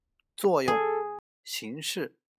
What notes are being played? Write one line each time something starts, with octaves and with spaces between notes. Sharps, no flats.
G#4 A4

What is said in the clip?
作用、形式、